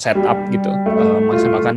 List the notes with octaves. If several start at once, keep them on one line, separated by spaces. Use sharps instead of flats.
G3
A3
F4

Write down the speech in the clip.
setup gitu, uh, maksimalkan